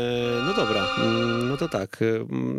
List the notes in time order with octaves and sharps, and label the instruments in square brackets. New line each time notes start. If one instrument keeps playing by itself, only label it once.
[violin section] C4 D6 D#6 F6